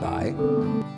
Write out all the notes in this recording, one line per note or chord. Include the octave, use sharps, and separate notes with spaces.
E4 G#4
B3
C4 A4
A3